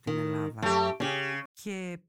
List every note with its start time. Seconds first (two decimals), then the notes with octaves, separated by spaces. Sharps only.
0.07 D#3
0.62 F#2 A3 G4
1.00 C#3 C#4 G4